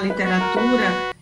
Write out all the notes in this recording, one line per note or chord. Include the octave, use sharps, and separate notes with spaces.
B4
F#4
A#4
F#4 B4